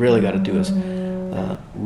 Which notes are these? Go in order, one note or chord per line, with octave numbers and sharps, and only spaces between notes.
F#3
G3
F#3
G3
F#3
G3
F#3
G3
F#3
F#3